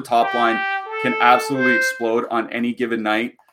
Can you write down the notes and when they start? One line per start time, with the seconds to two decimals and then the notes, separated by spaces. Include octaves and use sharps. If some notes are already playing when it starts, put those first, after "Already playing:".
0.20 G4
0.86 A4
1.54 C5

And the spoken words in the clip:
top line can absolutely explode on any given night.